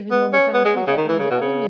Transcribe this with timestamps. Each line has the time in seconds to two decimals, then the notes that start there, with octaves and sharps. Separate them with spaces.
0.11 B3
0.33 C#4
0.54 B3
0.65 G#3
0.76 F#3
0.87 C#3
0.97 D#3
1.09 E3
1.19 C#3
1.31 B2
1.41 C#3